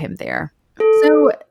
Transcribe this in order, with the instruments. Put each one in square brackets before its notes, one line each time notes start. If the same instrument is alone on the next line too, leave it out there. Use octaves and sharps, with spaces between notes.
[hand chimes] A4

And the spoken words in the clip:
him there. So,